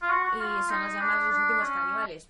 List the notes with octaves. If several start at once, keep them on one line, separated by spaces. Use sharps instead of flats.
F4
F#4
F#4
F4
D#4
D4
D4
C#4